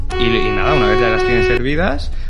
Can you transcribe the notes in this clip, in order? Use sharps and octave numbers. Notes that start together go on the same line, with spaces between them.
F#4
F#4
F#4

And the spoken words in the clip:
y, y nada, una vez ya las tienes servidas,